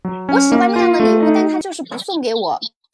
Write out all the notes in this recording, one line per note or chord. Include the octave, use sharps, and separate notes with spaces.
F#3
C#4
A#3
F4
A3
D#4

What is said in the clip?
我喜欢那样的礼物，但他就是不送给我，